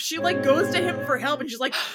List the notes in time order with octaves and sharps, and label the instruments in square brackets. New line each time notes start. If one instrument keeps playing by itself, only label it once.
[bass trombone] G#2 [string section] B2 C4 [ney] C#5